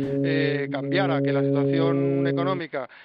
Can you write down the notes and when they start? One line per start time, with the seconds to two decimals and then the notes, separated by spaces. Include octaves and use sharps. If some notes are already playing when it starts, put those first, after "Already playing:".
Already playing: C#3
0.68 C#3